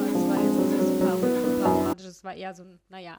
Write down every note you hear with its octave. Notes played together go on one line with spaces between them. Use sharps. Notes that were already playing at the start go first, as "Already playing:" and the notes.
Already playing: G#3 C4 D4
F3
G#3
F#3
F#3
F#3
B3 E4
D#4
B3 D4 E4
F#2